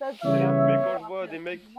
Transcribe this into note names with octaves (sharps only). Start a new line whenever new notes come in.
C#3 E3 G3 C#5 E5